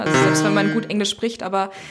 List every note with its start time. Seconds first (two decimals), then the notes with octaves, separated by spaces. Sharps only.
0.06 D#3
0.14 C3
0.22 D#3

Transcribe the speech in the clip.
Also selbst wenn man gut Englisch spricht, aber